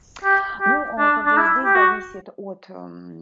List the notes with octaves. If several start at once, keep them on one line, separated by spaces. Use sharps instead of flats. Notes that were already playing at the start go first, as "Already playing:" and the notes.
G4
G4
D4
D4
E4
G4
F#4